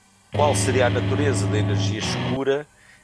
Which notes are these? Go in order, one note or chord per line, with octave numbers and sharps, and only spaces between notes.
G#2 F#3
F2 B2 D#3 F#3